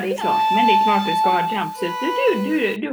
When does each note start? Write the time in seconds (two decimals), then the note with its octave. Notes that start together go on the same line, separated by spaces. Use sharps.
0.21 A5
1.77 B4